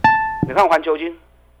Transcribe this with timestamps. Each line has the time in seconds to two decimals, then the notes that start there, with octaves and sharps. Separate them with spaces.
0.04 A5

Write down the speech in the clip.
你看环球金，